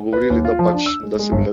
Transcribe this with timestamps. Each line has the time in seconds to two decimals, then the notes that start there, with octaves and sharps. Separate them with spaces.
0.13 B4
0.30 D#2
0.45 F4
0.59 F3
0.73 D4
0.86 E6
1.03 G#3
1.19 G#3
1.32 G1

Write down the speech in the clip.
govorili, da, pač, da se mi ne